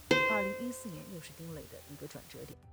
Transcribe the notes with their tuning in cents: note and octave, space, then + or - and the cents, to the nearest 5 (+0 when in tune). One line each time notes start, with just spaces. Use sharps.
C5 -20